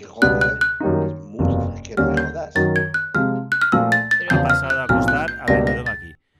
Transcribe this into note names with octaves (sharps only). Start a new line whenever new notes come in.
C#2 B2 G3 B3 D4 F#6
F#6
F#6
F#2 D#3 G3 A#3 D#4
F#1 E2 C3 F3
D#2 D3 G3 A#3 C#4 F6
G6
F#2 D#3 F#3 A6
G#6
F#6
C3 F3 G#3 F6
F#6
F6
A#2 F3 A3 E6
A6
A6
E2 C#3 F3 G6
F6
F#6
B1 A2 F3 A3 C4 F6
F#6
G6
C#2 B2 G3 A#3 D4 A#6
A#6
A6